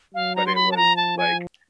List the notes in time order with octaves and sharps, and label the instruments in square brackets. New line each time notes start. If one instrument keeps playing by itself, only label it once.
[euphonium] F#3 [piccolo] F5
[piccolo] A#5
C6
B5
A5
[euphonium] F3 [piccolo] A#5
[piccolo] A5
G#5